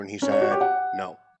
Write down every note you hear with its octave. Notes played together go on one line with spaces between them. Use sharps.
C#4
C#5
F#4
G4
F#5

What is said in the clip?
And he said, no.